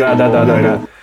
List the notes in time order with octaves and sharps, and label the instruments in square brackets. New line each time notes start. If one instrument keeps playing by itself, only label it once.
[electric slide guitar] B3 A4 [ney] D#4
[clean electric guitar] A2 E3 E5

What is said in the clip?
Да, да, да, да, да.